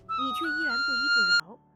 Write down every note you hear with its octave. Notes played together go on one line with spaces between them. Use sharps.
E6
D#6
F#6
F6